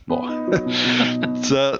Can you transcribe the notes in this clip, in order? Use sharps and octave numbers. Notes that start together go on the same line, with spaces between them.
B3
D#4
F#3
B2
B2
D#4
B2